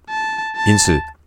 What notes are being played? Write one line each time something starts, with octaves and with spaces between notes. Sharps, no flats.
A5
A5